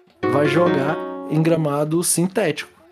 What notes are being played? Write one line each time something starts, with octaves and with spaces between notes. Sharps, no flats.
G#2 F#4
F4
C#4
F#3 D#4
C#4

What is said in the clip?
vai jogar em gramado sintético.